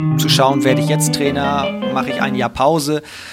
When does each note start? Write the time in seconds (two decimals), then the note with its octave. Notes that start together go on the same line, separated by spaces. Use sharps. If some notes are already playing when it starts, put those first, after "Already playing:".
Already playing: D#3
0.11 C3
0.31 C3
0.50 D4
0.68 D#3 D5
0.87 D4
1.07 B3
1.25 F2 D5
1.44 G#3 D#5
1.63 G#3 D5
1.82 B3 C5
2.00 B3
2.10 D5
2.20 G#3